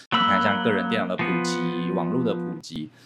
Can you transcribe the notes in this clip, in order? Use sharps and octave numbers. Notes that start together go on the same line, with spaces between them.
F#3 A#3 B5 E6
F3 B3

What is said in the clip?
你看像个人电脑的普及、网络的普及，